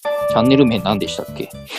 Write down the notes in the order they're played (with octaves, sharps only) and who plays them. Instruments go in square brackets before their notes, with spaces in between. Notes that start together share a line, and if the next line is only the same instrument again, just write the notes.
[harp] D5 A5 D6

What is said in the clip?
チャンネル名何でしたっけ？